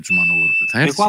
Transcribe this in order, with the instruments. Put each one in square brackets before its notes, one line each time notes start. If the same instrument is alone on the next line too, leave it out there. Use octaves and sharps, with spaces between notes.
[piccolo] E7